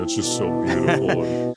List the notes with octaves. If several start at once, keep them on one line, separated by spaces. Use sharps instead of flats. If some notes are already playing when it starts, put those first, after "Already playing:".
Already playing: A3 C4 E4
B2 D4
E4
B3 D4
C3
B2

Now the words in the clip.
it's just so beautiful. and